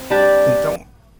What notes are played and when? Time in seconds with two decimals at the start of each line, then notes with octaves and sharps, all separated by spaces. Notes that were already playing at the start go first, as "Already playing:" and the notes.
Already playing: C4
0.10 G3 D4 G4 D5